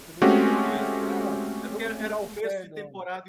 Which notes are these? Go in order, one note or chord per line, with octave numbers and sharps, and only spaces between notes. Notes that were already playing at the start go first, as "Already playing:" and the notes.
G#3 A3 C4 C#4 F#4 G4